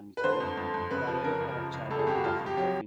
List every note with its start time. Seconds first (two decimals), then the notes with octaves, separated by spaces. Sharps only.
0.17 B4
0.24 D3 C5
0.40 F2
0.57 F2
0.74 F2
0.91 C#3 B4
1.07 F3
1.23 C#3 A#4
1.41 C#2
1.57 F3
1.74 C#2
1.91 C#2 A4
1.99 G#4
2.07 C#2 G4
2.16 F#4
2.24 F2 F4
2.41 F2
2.46 G4
2.57 F#3 G4